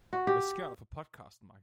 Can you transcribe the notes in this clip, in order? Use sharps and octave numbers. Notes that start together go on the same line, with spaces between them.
F#4
G4